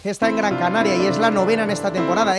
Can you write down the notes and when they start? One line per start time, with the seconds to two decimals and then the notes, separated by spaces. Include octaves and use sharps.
0.22 E3 C4 E4
0.51 C3 D4 F4
0.80 A3 C4 E4
0.99 D4
1.09 C3
1.19 C4
1.39 E3 D4
1.68 C3
1.97 A3 C4 E4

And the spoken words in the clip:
Está en Gran Canaria y es la novena en esta temporada.